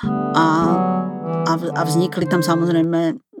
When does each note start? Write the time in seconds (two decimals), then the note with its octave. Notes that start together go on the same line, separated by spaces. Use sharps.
0.03 D3 G3 A3 B3
0.62 F#3 G3 B3 G#4
1.21 E3
1.64 D3
2.22 D3 C5